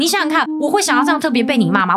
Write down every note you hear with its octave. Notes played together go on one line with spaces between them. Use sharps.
D#4
D#4
D4
C4